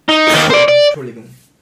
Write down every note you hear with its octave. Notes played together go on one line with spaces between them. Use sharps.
D#4
D#3 A#3
C5 D5
D5